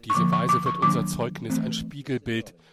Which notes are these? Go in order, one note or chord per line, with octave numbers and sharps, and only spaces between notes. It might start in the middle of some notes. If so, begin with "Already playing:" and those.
C#6
D3 F3 A#3 D6
C#6
D6
C#6
D#3 F#3 A#3 D4 D6
E3 A3 C4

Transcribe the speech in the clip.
diese Weise wird unser Zeugnis ein Spiegelbild